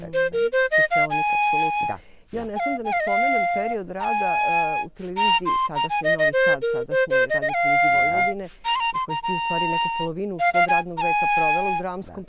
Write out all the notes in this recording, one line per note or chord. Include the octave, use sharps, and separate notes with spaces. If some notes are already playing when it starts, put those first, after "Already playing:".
C5
A#4
C5
D#5
F5
G#5
G#5
F5
G#5
F5
D#5
F5
A#5
G#5
A#5
C6
A#5
G#5
D#5
D#5
C5
A#4
C5
C5
D#5
D#5
G#5
F5
A#5
C6
A#5
C6
A#5
A#5
F5
F5
G#5
A#5
G#5